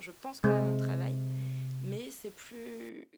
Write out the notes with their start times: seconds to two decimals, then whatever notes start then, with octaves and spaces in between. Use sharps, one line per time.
0.44 C3 G#3